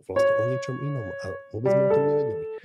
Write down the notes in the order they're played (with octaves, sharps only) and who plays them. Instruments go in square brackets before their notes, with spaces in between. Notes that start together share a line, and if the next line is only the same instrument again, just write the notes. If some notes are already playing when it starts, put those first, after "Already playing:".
[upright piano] C#5
G3
A4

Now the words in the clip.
vlastne o niečom inom a vôbec sme o tom nevedeli.